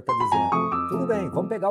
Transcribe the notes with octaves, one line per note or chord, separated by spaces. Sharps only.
C6
B5
F2 G#5 A#5
C3 F3 A3 C#6 D#6
F2 D6 E6
C3 F3 A3
F2
C3 F3 A3